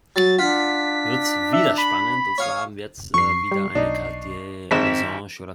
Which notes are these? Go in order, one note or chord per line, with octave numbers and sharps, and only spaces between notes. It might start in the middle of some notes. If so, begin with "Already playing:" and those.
F#3 A6
D4 F4 F#5 B6
E5
B5
C#5 F5 D#6
F2 C#6 C7
G3
B1 D4 D#4
G#1 G#2 C4 B6 E7